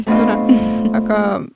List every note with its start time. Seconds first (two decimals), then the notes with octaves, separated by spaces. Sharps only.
0.07 A3 B3 C4 D4 F4 D#5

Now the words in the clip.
hästi tore. aga